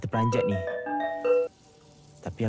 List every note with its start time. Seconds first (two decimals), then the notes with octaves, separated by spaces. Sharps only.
0.14 F4
0.32 B4
0.51 E5
0.67 D#5
0.86 D4
1.00 E5
1.25 B4